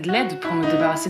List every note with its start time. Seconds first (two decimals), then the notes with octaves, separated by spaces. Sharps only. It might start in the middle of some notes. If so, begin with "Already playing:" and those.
0.09 F#4
0.45 E4
0.63 D#4
0.80 E4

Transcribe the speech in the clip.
de l'aide pour me débarrasser